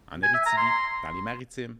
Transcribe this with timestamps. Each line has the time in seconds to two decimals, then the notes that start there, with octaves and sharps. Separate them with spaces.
0.23 G#5
0.35 E5
0.46 A#5
0.57 C6